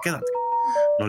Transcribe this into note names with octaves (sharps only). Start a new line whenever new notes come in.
B4
A#5
A#5
D5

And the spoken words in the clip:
quédate no